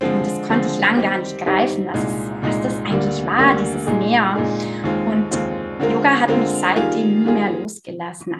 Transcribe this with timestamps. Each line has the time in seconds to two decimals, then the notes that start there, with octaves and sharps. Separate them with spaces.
0.01 D3 F3 G#3 C4
0.49 D3 F3 G#3 C4
0.97 D#3 G3 C4 D#4 G4
1.46 D#3 G3 C4 D#4 G4
1.94 C2 A#2 G#3 D#4
2.42 C2 A#2 G#3 D#4
2.90 D2 D3 G3 A#3 D4
3.39 D2 D3 G3 A#3 D4
3.86 A#2 G#3 D#4 G#4
4.35 A#2 G#3 D#4 G#4
4.84 D#2 D#3 G#3 C4 F4
5.31 D#2 D#3 G#3 C4 F4
5.80 D3 G#3 C4 F4 A#4
6.28 D3 G#3 C4 F4 A#4
6.76 D#3 G3 A#3 F4 G#4
7.24 D#3 G3 A#3 F4 G#4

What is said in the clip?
Und das konnte ich lang gar nicht greifen, was, es, was das eigentlich war, dieses Meer. Und Yoga hat mich seitdem nie mehr losgelassen.